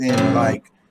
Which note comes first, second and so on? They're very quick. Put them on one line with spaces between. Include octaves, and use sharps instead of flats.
C3 A2 F#2